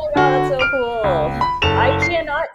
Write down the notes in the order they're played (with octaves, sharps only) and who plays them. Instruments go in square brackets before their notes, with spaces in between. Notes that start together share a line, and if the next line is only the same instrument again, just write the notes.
[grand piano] D3 F#4
F6 D7 F7
C#2
B5
F#1 A4 A5 E7 F7
C7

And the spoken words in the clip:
my god, that's so cool. So, I cannot